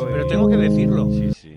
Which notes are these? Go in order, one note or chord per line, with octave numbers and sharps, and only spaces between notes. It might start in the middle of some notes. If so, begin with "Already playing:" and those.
Already playing: C3 D#3 C5
D2
G#3
D#3
C3
D2